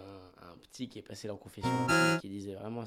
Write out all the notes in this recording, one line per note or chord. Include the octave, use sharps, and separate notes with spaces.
B2 C4 A#4
E3 F#3 E4 C5 G#5 F6